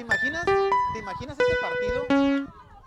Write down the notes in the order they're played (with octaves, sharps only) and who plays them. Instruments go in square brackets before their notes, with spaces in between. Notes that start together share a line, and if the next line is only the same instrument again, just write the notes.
[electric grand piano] A6
G4
B5
B4
C#4